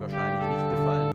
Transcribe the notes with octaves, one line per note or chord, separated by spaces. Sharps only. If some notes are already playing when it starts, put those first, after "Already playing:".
Already playing: G2 D3 G3
G2 G4
D3 A4
D3